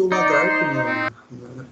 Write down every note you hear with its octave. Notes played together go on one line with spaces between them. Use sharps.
D#4 D5
D5
C5
C5
C4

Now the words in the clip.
o Lagarto na, na,